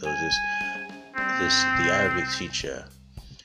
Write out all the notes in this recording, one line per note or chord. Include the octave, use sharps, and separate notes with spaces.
G#5
C4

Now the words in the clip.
There was this, this the Arabic teacher.